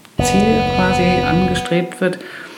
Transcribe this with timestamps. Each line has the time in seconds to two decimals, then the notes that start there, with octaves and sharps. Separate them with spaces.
0.19 F#1 D#2 B3